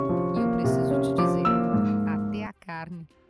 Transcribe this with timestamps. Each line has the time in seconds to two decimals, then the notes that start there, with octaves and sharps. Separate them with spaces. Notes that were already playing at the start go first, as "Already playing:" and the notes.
Already playing: C3 C#4 C#6
0.09 F3
0.36 A#3
0.64 C3
0.91 C#4
1.18 F3 D6
1.45 A#3 E6
1.73 G#2